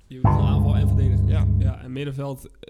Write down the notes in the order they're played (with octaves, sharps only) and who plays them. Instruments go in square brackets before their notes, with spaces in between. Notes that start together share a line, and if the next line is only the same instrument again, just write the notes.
[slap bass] G1 C#2 G2 G#3